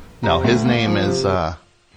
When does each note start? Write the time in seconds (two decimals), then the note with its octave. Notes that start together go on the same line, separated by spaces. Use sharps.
0.23 C3 A#5
0.44 D2
0.65 A#3
0.86 F3
1.07 C3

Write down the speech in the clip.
No, his name is uh,